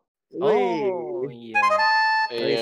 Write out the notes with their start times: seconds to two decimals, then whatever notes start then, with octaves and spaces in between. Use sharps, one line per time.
1.55 G#5
1.63 C6
1.71 D#5
1.78 A5